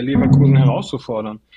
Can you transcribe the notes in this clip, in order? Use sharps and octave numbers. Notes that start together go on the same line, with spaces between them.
C#3 F3 B3 C4